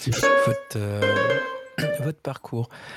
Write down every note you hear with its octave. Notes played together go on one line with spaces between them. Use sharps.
C#5
C5
C#5
C5
D5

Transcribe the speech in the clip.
votre votre parcours.